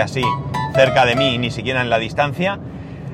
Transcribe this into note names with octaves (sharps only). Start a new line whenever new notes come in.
B5 C#6
A5 B5
E5
D#5 F5
F5
E5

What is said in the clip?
así cerca de mí, ni siquiera en la distancia.